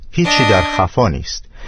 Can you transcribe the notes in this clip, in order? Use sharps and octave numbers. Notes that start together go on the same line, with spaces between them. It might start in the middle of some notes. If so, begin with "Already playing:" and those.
D4 D#5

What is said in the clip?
هیچی در خفا نیست.